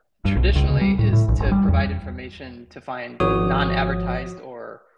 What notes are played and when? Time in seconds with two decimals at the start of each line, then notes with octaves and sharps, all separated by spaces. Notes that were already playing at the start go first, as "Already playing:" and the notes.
0.25 G2
0.37 B1
0.56 C#2
0.70 C#3
0.81 G3
0.99 A2
1.13 A2
1.28 A#1
1.40 G1
1.52 G3
1.68 E2
3.20 G#1 F3 F#4 C#5 D#6